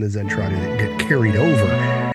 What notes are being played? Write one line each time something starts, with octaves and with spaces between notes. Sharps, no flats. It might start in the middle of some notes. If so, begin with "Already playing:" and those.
E2 D3 A3 A4
B4
A2 F#3 A3
C#5
B2 A3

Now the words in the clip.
the Zentradi that get carried over